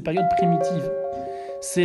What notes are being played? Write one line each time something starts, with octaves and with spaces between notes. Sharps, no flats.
F5
G4
C#5
G4
F5
G4
C#5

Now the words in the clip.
périodes primitives? C'est